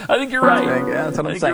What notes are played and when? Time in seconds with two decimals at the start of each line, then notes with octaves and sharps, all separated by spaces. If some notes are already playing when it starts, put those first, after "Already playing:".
0.42 F3 B3 C#4